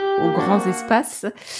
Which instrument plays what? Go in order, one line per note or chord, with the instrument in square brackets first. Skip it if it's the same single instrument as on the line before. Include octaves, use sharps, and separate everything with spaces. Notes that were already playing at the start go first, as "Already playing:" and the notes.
Already playing: [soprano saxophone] G4
[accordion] A#3
[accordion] D4 [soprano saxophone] F#4
[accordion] C4
A#3